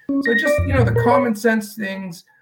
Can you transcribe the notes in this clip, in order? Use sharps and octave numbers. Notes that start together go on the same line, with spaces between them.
C#4
A#6
D5
F2
A#2
A#4
C#5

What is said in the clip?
So just, you know, the common sense things